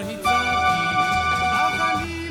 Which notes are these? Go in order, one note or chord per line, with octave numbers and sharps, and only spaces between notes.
F#5 D6